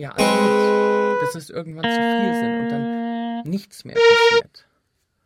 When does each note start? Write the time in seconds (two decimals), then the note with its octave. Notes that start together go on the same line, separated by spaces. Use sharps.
0.18 G#3 C4 B4 C#6
1.84 A#3
3.94 A#4